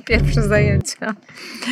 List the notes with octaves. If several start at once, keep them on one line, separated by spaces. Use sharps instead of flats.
D1 D2 C#3
F2 A#2 C#3